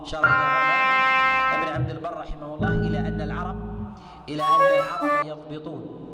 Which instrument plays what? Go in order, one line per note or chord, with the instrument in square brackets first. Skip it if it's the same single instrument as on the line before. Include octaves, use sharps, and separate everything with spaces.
[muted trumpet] C4 [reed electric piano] F6
[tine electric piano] A1 G#3 F#6
[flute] C#6
C#5
E6
D4